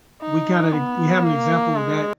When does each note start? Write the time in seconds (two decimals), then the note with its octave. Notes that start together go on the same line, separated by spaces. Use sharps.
0.22 D#4
0.73 B3
1.25 A#3
1.76 G#3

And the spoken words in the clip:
we kind of we have an example of that